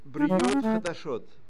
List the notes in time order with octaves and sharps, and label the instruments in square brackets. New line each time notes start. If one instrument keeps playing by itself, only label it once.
[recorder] D4
F#3
B3
C#4
A3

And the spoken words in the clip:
бриот хадашот